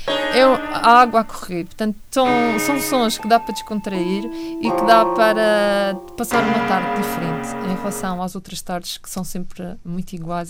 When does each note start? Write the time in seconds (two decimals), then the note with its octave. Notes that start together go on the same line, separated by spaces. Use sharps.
0.08 D4 D#4 G#4 C#5
2.24 C#3 D#4
3.19 A5
3.94 E4 E6
4.65 F3 G4 C#5 A#5
6.31 C2 C#3 G3 A#3 F5 B5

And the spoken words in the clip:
é a água a correr. Portanto, são, são sons que dá para descontrair e que dá para passar uma tarde diferente em relação às outras tardes que são sempre muito iguais.